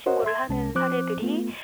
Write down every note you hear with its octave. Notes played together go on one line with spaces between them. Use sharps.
F#4 A#4 C5 C#5 D#5 F#5
E5 C6 G#6
C2 C3 G#3 C#4 A5
F3 C4 C5 D6 F#6
A3 B3 F4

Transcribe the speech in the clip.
신고를 하는 사례들이